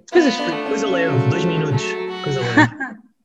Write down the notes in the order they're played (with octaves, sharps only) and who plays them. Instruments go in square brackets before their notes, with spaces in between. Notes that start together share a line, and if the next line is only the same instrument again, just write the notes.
[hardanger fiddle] B3 [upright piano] F4
[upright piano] D4
[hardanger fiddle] A3
[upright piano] C#4
C#4
F#3
G#3
G#3
F#3
[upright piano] F#3 [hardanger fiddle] A3
[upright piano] F#3
[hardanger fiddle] F#4
[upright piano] F#3